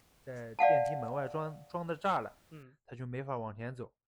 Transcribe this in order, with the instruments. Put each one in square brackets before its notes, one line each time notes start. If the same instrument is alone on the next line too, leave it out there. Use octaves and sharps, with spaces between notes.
[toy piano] D5 F5 F#5 A5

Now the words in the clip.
在电梯门外装装的栅栏，嗯他就没法往前走。